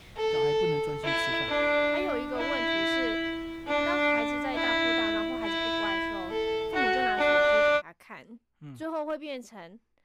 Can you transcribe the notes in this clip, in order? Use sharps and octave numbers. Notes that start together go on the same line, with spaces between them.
A4
E4
D4
E4
D4
E4
E4
A4
F#4
D4